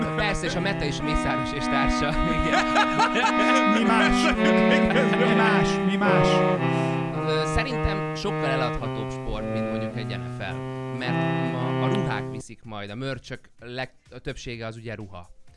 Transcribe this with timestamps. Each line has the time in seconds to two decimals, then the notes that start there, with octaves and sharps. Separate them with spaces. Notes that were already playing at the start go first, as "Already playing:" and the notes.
Already playing: D#3
0.47 C3 E3
1.02 B3 D#4
1.58 B3 D#4
2.14 B3 D#4
3.25 B3 D#4
3.81 G3 B3
4.36 F#3 A3
4.92 E3 G3
6.03 D#3 F#3
6.59 C3 E3
7.15 D#3
7.71 D#3
8.26 D#3
8.81 C3
9.37 A2
9.93 B2
10.48 C3
11.03 C3 E3
11.59 C3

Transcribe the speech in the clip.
persze, és a Meta is Mészáros és társa. Igen. Mi más? Mi más? Mi más? Szerintem sokkal eladhatóbb sport, mint mondjuk egy NFL, mert ma a ruhák viszik majd, a mörcsök leg, a többsége az ugye ruha.